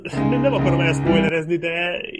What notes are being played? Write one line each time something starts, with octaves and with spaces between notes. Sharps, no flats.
C#2 C#3 G#3 D#4
C#2 C#3 G#3 D#4
G#1 E3 G3